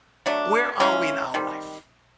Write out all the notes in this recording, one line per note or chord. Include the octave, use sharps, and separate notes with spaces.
F#3 A3 D4
C#3 E3 G#3 C#4
D#3 G3 C4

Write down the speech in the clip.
where are we in our life